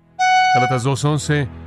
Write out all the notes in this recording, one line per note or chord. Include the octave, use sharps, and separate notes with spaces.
F#5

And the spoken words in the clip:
Galatas 2.11,